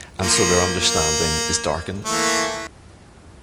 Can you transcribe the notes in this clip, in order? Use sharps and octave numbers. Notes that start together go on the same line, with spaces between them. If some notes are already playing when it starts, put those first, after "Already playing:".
F3 A#3
A#3
E3 A3 A#3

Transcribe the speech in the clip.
and so their understanding is darkened.